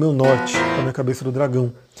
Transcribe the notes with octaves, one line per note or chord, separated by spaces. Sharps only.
F3 B3 F#4 B4
A1 E2 E4 F4 A#4 C5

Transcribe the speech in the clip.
meu norte, com a minha cabeça do dragão.